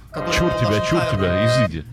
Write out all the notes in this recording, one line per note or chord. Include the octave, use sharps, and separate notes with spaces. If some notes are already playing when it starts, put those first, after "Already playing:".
G2 F3 C5 D#5
G2 G3 C5 D#5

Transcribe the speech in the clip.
который Чур тебя, чур кавером. тебя, изыди.